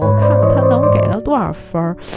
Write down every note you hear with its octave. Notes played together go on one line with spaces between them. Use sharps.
G#2 B4 C#5
C5 D5
D5
E3 C#5 D#5
C5 D5
G#2 C5 D5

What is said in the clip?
我看看他能给到多少分儿，